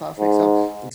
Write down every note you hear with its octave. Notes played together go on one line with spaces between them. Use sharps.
G#2